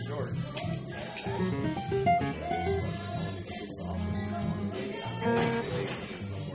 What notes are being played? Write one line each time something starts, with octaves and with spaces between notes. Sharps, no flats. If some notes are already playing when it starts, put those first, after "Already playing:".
G3
F#3
C#3
D#4
G5
G4
F5
C#3
D#2
F#5
G4
G#3
A#3